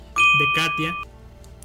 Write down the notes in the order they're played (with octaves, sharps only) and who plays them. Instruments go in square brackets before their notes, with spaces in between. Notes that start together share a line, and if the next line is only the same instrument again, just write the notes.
[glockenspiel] D6 D#7 G7